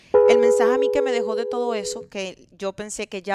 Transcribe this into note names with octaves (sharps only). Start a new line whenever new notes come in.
G#4 B4